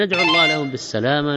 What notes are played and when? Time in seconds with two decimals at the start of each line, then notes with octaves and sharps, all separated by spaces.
0.14 A5
0.19 F5
0.24 A5
0.30 C6
0.35 F5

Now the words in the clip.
ندعو الله لهم بالسلامة